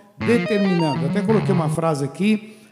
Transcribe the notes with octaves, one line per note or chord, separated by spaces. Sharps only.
A2
F3
D#5
G4
A#5
E3
F#3
D2
C#3
D#3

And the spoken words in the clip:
determinando. Até coloquei uma frase aqui: